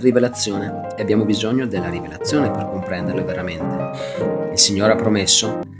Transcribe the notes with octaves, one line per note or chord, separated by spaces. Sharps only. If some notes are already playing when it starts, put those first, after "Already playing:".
D#5
G#5
F2 D#3 G3 A#3 C#4 G5
F5
C5
A#4
A#2 G#3 C#4
F2 C3 F3 C4 D#4
A#4
C5
G#2 D#3 G3 C4 D#4 C#5
C5
C5
C#3 G#3 D#4 C5
A#4
C#5
C#5
F2 C#3 G3 C#5
D#5
C#5
C5
F2 D#3 G#3 C#4 A#4
A#2 G3 A#3 C#4
F3 C4 D#4 C5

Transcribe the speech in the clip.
rivelazione e abbiamo bisogno della rivelazione per comprenderle veramente. Il Signore ha promesso,